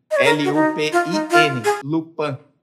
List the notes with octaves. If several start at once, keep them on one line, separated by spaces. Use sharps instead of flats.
D#5
C#5
A#4
F#4
D#4
F4
D#4
F4
G#4